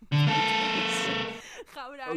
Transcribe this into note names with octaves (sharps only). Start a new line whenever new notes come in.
D3
A#3 A4